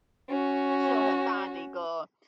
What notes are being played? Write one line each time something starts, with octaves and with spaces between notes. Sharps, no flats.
C#4 F#4